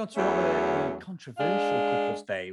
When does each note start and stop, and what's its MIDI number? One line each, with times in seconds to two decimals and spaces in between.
0.16 0.97 40
0.16 0.97 54
0.16 0.97 57
0.16 0.97 61
1.38 2.16 56
1.38 2.16 62
1.38 2.16 77